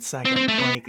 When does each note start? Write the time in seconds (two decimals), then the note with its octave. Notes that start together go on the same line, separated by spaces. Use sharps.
0.25 C4
0.36 C4
0.48 A3
0.58 B3